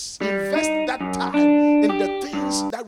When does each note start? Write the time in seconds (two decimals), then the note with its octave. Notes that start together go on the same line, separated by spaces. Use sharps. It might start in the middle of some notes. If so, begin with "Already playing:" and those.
0.21 G3
0.56 D#4
1.01 F#2
1.34 D4
1.90 G4
2.33 G2